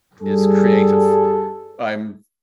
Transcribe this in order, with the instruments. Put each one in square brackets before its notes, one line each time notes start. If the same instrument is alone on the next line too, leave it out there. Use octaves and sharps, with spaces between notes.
[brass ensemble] G2 G3 G#4 A4